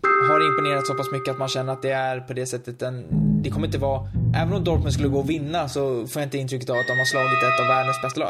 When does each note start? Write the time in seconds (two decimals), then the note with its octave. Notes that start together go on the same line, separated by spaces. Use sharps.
0.04 G4 D#6 E6 G6 C7
3.11 A#1 D#3 G#3 D4
3.39 G1
4.14 F#1 C2 A#2 E3
4.73 E2 B2
4.99 F3 B3 C#4
6.75 A#6
7.13 E5 D#6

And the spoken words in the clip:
har imponerat så pass mycket att man känner att det är på det sättet en, det kommer inte vara, även om Dortmund skulle gå och vinna så får jag inte intrycket av att de har slagit ett av världens bästa lag.